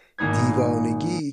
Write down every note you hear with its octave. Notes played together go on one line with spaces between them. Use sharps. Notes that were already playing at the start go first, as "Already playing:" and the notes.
G#1 A#3 D#4 B4 G#6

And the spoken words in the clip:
دیوانگی